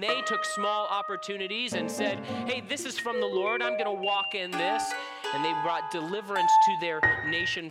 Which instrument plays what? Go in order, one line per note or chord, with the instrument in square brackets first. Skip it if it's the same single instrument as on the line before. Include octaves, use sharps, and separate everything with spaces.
[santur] D#5
[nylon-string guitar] G#3 A#3 C4 A4 D5 F5
A3 C#4 C5 D#5 F5 G#5
G#2 C3
D2 G#2 A#3 C4 F#5
[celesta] F4
A#6
B4
F#4
D7
D#5
G5
F7
F7
[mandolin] D4 G#4 G5
B4 C#5
G#4 B4 G#5 A5
A5
[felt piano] A#6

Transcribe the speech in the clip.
they took small opportunities and said, Hey, this is from the Lord, I'm going to walk in this, and they brought deliverance to their nation